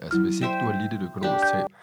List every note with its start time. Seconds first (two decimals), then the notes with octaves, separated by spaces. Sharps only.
0.11 F#3 E4 F6
0.41 C5 E5 G5
1.23 D4 G4
1.42 G6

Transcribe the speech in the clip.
Altså, hvis ikke du har lidt et økonomisk tab,